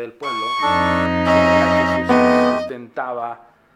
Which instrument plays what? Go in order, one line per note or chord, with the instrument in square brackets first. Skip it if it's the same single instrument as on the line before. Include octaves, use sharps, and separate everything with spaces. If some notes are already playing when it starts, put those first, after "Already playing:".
[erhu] C#6
[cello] F2 D#4 [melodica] D4 A4
[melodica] C#4 E5 A#5 [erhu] D#5
[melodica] G#3 A3 G4 [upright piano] B3 [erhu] D#5